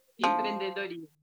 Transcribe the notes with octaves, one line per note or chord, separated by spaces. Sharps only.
F3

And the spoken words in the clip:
Empreendedorismo.